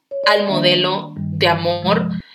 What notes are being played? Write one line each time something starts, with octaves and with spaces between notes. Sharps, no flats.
C#5
D5
D#5
D#3 G3 A#3 D4 E5
G2 D#3 G3
C3 F3 G#3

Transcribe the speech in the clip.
al modelo de amor